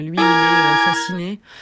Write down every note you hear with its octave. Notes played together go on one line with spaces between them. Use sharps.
E4 A#4 G#5 D6 G#6